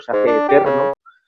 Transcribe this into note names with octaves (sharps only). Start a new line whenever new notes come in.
G#2
D4
G4
C#3